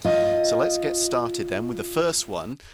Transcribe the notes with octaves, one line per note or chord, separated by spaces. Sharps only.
F4 D#5